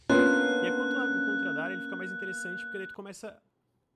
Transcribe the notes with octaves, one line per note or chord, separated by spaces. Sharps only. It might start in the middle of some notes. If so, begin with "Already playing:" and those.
A#3 B3 C#4 D4 F4 F#6